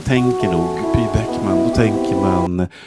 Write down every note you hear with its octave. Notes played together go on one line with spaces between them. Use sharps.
F#4
A3
C#4
E4
G#3
B3
E4
G4
C4
B4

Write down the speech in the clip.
tänker nog Py Bäckman, då tänker man